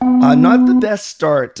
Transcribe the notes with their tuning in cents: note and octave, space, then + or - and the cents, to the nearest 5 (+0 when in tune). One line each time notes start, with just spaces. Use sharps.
B3 +30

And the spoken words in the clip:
uh, not the best start.